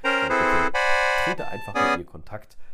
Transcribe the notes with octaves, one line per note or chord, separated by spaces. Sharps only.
C#4 A#4 C5 G5 A#5
C4 E4 G#4 A4 B4 C5
C5 D5 F#5 G#5 B5
A5
B3 C#4 G#4 D5 G#5 D#6